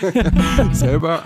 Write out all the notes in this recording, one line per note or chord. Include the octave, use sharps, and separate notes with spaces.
F#3
F#3
E3
C3
B2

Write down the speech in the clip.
selber.